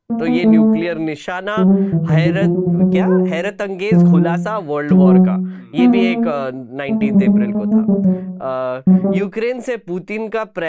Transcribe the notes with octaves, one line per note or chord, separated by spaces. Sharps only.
A#3
B3
A3
F#3
G3
E3
D#3
E3
F3
F#3
F3
F#3
F#3
F3
F#3
B3
A#3
A3
G#3
G3
G#3
G#3
G#3
A3
G3
F#3
F#3
G3